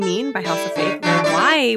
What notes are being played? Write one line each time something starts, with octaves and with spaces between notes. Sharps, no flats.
A4
G3 E4
D3 C#4
E3 F#3 D4
G3 E4 D5
C#4 F4